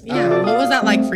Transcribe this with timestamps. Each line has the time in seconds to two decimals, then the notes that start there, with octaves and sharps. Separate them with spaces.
0.15 F4 D5
0.30 F#4 A4 D5 D6
0.44 F5 D#6
0.82 G3 A3 C4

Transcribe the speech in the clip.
Yeah, um, what was that like for